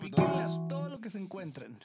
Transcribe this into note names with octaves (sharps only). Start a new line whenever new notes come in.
E3 F#4 A5 C6